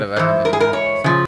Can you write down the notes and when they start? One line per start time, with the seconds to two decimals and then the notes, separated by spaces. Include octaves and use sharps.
0.16 G#2 E3 C5
0.45 A#4
0.53 G#4
0.60 A#4
0.73 C#5
1.04 C#3 F3